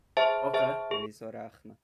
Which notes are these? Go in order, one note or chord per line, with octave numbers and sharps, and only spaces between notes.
G#4 C5 E5 A5
G#4 C5 E5 A5
G#4